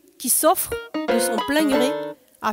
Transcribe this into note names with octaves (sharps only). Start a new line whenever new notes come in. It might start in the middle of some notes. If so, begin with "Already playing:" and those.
A#4
D#4
A#3 B3 F4 B4 C5
G#4 B5
G#3
D#3 D4 A4 B5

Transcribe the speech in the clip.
qui s'offre de son plein gré à